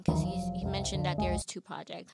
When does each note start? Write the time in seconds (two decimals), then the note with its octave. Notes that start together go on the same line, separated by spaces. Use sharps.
0.08 D#2 D#3 E3 F#3
0.23 F1 F3 F#3
0.61 C2 F2 C3
0.92 F2 D3
1.18 B1 E2 G#3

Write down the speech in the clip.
Because he mentioned that there's two projects.